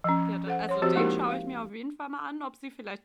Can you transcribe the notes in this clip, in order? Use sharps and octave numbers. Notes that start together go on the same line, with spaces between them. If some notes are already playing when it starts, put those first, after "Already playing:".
F3 C#4
A4 C5 F#5
C#5 C6
F3 C4 F#4 G4 C5
G#3 A#3 D#4 E4 G4 A#4
F5